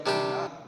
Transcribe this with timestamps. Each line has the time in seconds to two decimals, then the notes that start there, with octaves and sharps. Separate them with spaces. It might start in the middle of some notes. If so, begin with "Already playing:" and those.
0.06 C3 G3 D4 G4